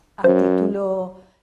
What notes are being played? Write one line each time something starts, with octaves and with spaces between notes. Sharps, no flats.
F#2 C5